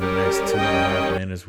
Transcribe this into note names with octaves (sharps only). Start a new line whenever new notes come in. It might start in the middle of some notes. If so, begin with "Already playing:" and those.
Already playing: G3 C#4 G4 A#4
D#3 G3 C#4 D#5 G5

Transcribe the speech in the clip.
in the next two and a half minutes,